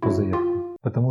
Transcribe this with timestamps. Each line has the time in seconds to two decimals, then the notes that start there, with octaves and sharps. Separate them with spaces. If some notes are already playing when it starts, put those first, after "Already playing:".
0.02 F#2 D3 F#3 E4 F#4
0.33 F4 G4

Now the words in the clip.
по заявкам. Потому